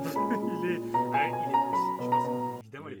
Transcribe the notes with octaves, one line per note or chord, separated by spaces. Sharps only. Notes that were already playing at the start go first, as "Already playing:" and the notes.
Already playing: A#2 C#4
G#3 B5
A#2
A#2
B2 A#5
G#5
B2
G#5
C#4
A#5
F#3 B5
B2
A#5
B2